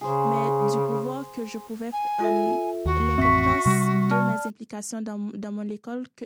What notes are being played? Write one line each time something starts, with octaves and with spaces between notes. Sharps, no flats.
C#3 G#4 C5
G#5
F4 A4 E5
D#2 F#4
A1 F2 C4 E5 C#6 B6
C3 G3
D5 A5 F6